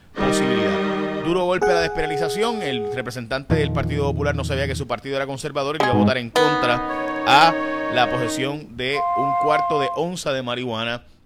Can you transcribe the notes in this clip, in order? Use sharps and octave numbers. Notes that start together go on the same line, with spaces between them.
D#3 G3 D#5
G#4 F#5
E2 A#2 D#3 F3
G#3 G#4
G#2
D#3 B3 C#4 D#4
C#5
F5 C6